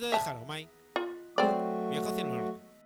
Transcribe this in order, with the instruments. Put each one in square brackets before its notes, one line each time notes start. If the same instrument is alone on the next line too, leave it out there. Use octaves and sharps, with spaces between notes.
[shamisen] E5 A5
F4
[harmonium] F#3 A3 F#4 [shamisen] C4 D5